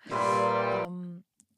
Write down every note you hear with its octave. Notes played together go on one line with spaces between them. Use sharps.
A#2 G3 E4 B4 C6